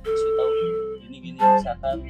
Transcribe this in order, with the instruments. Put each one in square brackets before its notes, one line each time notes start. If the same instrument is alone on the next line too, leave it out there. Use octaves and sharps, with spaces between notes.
[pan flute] A4
[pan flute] G3 [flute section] G#4 C5 A5